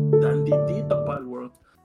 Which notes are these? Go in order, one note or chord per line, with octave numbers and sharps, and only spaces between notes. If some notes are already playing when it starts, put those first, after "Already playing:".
Already playing: D3 A3
A4
D5
D5